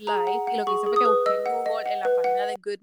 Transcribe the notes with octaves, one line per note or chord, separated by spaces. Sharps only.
G#4 A#5
F#5
F#5
G#4 C#6
G#4
D#6
B4
D#5 E6
F#5
D#5
F#5
B4
F#5